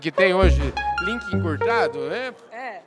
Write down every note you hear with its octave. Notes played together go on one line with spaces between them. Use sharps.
C#5
C2
G#5
F6
G2
A#4